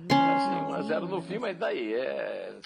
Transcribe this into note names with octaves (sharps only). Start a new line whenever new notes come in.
C#4 C6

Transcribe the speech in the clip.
Meio é, sim, 1 a 0 no fim, mas daí é.